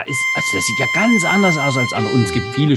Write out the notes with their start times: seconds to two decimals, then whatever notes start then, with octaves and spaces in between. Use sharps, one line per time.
0.11 C6
1.95 G4